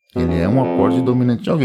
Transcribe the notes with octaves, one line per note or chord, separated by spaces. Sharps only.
B2
F#2
E2
F2
F2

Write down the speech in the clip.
Ele é um acorde dominante de alguém.